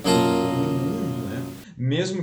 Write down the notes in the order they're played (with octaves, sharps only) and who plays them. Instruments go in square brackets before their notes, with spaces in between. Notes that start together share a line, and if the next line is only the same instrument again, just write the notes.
[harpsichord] F#2 A#3 D#4 F4 A5 A#5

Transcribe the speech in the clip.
provocou no mundo, né? Mesmo